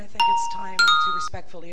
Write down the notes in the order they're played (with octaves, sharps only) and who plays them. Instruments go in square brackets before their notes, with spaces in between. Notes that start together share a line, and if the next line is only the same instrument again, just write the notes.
[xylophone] A#5
F6
D#6